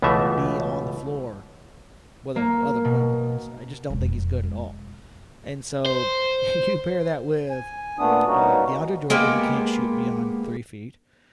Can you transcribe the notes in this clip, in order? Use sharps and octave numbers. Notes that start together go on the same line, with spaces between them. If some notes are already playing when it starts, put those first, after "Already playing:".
C#2 B2 E3 A3 E5
A#3
B2
E1 F2
C5
G#5
A#2 A3 B3 D4 D#6
G3 A#3 B3 C#4 D#4 F#4
G#3 A#3 B3 G4